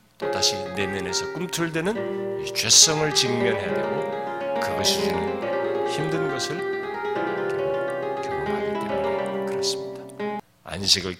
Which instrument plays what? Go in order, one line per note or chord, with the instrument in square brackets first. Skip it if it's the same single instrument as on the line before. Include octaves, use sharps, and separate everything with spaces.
[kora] C#3 F3 G#4
G#4
G4
A#4
A#2 G3
G#4
G#4
G4
G#3
G3
G3
C#3 F3 G#3
A#3
A#3
G#4
F4
C#4
A#3
G#3
G3
G#3
A#3
C4
A#2 F3 C#4
G4
G#4
G#4
G4
G4
F4
G4
G4
G4
G4
G#4
A#4
G#4
C3 E3 G3 F4
G4
F4
C#4
F4
G4
G#4
G#4
G4
G#3
G#3
E4
C3 G3 C#4
A#3
G3
G#3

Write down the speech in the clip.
또다시 내면에서 꿈틀대는 이 죄성을 직면해야 되고 그것이 주는 힘든 것을 아, 결국 경험하기 때문에 그렇습니다. 안식을